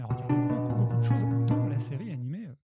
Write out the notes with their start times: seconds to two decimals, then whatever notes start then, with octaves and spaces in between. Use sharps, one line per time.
0.10 B2
0.29 B2 D4
0.50 B2
0.70 A#2
0.90 A#2
1.10 A#2 C#4
1.31 A#2
1.50 B2 D4